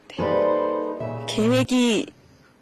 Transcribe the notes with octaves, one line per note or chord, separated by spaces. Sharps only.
G3 A#3 D#4 G#4 A4 B4 C5
A#2 C#3 E5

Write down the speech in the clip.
네. 계획이